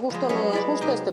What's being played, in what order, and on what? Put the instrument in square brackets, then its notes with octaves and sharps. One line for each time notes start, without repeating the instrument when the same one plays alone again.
[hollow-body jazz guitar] C#2 G#3 [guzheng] F3
[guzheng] F#3 B3 [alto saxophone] G#3 [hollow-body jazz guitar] C#4
[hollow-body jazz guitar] E4 D5 B5
C3 D#4 G4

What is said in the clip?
gusta o no nos gusta este